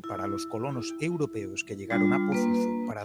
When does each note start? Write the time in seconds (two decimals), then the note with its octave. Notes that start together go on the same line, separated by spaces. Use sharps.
0.04 E4
1.90 G3 D4 F4
2.32 A#3 B4